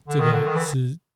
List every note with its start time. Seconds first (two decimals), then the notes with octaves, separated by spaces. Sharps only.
0.08 D3
0.20 D#3
0.32 D3
0.48 D#3
0.56 E3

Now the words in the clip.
这个是。